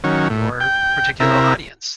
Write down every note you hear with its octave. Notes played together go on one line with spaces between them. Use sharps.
D#3 F#3 C#4
A2
G5
C3 E4 A#4